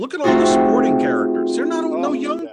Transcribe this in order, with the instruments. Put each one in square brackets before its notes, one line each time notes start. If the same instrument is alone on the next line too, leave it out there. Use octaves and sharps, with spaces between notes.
[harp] A3 C4 D#4 F4 F#4 G#4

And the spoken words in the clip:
Look at all the supporting characters. There are not oh, no young yeah.